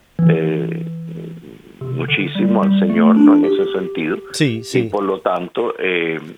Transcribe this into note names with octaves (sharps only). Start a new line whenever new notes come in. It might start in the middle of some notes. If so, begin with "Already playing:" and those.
E3
C3
D3
G3
G3
A3
D4
G4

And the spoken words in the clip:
eh, muchísimo al Señor, ¿no? En ese sentido. Sí, sí. Y por lo tanto eh,